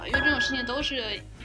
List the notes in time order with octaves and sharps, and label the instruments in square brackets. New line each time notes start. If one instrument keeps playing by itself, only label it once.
[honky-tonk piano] G#6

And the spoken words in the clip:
因为这种事情都是。